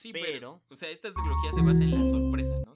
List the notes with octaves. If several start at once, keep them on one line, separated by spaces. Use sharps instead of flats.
D2 A#5 C#6
C#2 E3 F#4
C4 C5